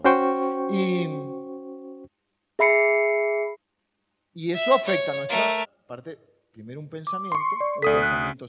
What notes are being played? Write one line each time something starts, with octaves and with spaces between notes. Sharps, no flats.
C#4 F#4 C5 G5 C#6
G#4 E5 B5 C7 C#7
E5
C#5
A3 A#4
D6
C6 C#6
D5
D2 A4 D5 D#6 B6
F#6